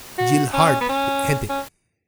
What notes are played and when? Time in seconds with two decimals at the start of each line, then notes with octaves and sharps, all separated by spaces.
0.18 F#4
0.53 C#4
0.81 B3
0.89 C#4
1.49 C#4